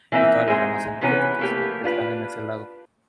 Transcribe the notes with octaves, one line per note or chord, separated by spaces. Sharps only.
E3 A#3 C4 D#4 E5
G#3 D#4 G#4 A4 C5
C3 E3 B3 C#4 G4 B4
A3 A#3 G4
D4 F4 B4